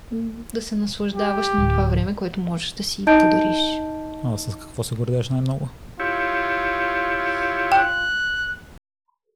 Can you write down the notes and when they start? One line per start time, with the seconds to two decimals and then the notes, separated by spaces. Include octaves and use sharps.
1.15 G4
1.58 D1
3.07 D#4 D#5 A5 G6 D7
6.00 E4 F4 G4 C#5
7.72 G5 F#6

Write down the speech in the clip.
да се наслаждаваш на това време, което можеш да си подариш. А с какво се гордееш най-много?